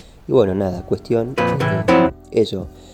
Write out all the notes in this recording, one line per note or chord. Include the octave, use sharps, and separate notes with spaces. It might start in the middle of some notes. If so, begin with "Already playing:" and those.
F2 A#2 B4
A2 E3 E4
F3 F#3 C4 E4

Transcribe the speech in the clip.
Y bueno, nada, cuestión, eh, eso,